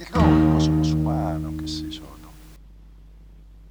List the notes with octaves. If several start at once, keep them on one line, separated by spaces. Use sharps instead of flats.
D#2 D#3